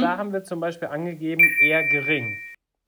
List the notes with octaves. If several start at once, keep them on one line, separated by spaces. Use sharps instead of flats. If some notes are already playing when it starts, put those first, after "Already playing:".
A#6 D7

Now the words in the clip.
da haben wir zum Beispiel angegeben eher gering.